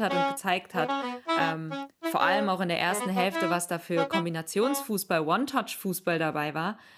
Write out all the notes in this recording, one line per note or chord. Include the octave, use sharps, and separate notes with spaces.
C#4
B3
C#4
B3
E4
C#4
C#4
E4
C#4
G#3
B3
B3
E4
C#4
E4
C#4